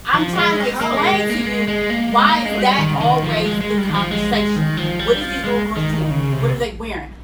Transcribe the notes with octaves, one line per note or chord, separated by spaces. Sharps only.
F3
G#3
A#3
G#3
G#3
A#3
G#3
G#3
A#3
G#3
A#3
G#3
G3
D#3
C#3
D#3
F3
G#3
G#3
G3
D#3
F3
G#3
G#3
D#3
F3
G3
F3
G#3
D#3
D#3
C#3
C3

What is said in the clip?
I'm trying to How? explain to you Why is that always the conversation? What is these little girls doing? What are they wearing?